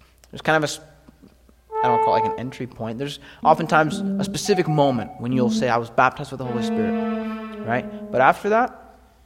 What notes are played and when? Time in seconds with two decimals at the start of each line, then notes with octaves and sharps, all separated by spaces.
1.72 A4
3.43 A#3
3.92 G3
4.45 F#5
5.32 A3
6.44 A3 A#3
7.50 G#3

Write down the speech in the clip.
there's kind of a I don't call it like an entry point. There's oftentimes a specific moment when you'll say, I was baptized with the Holy Spirit, right? But after that,